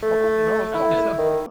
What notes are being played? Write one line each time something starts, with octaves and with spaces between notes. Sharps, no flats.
A3
E4
D#3